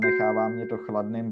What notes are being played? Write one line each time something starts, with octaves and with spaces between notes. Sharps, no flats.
F#4 G6 C7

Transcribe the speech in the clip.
nechává mě to chladným,